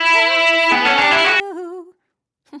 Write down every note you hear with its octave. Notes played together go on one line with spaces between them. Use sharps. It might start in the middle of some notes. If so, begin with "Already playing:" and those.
Already playing: E4
B3
C#4
D4
E4
F#4